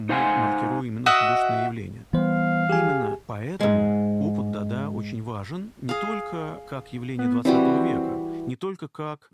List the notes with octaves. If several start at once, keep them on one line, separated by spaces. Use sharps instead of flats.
D#4 C5 F5 F#5 G#5
F#4 D#5 E5 F#5
E3 G3 B3 C5 F5
G4 G#4 G#5
G#2 G#3
G#4 F5
B3
E3 G3 C4 F#4